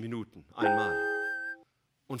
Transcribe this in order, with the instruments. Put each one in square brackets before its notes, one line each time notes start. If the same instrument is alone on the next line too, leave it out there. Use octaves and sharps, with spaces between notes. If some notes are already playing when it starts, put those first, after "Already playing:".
[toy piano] E4 C5 G5 [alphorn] G#4 [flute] G6